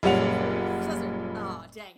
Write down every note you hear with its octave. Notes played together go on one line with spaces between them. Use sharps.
F#1 A#2 G3 C#4 F#5 F7